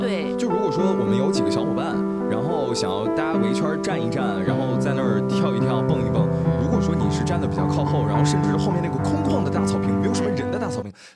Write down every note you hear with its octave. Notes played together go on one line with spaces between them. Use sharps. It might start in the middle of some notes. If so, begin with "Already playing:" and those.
Already playing: G3
B3
A4
G3
G3
E4
G3
G3
B3
A4
A4
E4
G3
G3
E3
G3
C3
G3
G3
G3
C3
E2
E2
E2
G3
D3
G2
D3
D3
D3
G3
D3
G2
G3
G3
G2
B3
B3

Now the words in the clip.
对就如果说我们有几个小伙伴，然后想要大家围圈站一站，然后在那儿跳一跳、蹦一蹦。如果说你是站的比较靠后，然后甚至后面那个空旷的大草坪，没有什么人的大草坪，